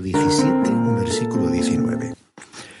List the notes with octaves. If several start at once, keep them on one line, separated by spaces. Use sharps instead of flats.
D3 A#4
C4
A#2
A#3
A#2 A4
C4
A#2
C4
A4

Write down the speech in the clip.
17, versículo 19.